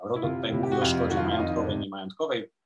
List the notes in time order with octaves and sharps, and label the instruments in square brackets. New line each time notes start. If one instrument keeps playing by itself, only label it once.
[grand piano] E4
C3 F4
C3 E4
G4
F#4
F2 F4
D#3 F#4
F4
E4
F4
F2 D#4
D4
C3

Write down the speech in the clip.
RODO tutaj mówi o szkodzie majątkowej, niemajątkowej,